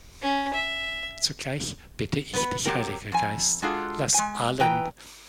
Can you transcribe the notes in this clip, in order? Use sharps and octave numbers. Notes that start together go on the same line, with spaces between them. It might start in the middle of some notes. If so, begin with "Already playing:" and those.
C#4
E5
B3 B4
C3 F#3 G4 A#4
F2 G#5
G#3 D4 F4 F#4 G#4 A4
G#3 G#5
B2 E3 B4 G5 A#5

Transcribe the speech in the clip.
Zugleich bitte ich dich, Heiliger Geist, lass allen,